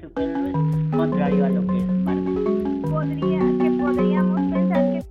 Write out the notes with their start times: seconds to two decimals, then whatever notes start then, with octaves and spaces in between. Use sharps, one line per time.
0.17 C#4 B4
0.35 C#4
0.54 D#3
0.74 D#3
0.92 B3 G#4
1.12 F#3
1.25 B4
1.32 F#3 G#4
1.50 F#3
1.69 F#3
1.89 F#3
2.07 C#4 F#4
2.26 C#4 F#4
2.36 G#4
2.46 G#3 F#4
2.65 C#4
2.84 D#3
3.02 C#4
3.22 F#3 F#4
3.41 B3 F#4
3.60 B3 F#4
3.79 B3
3.87 F#4
3.98 F#3 G#4
4.17 F#3
4.37 C#4
4.55 F#3
4.75 B3 C#5